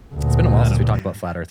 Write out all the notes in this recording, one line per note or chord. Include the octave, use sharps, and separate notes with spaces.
D2 A#2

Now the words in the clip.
It's been a while I since we know, talked about flat earth.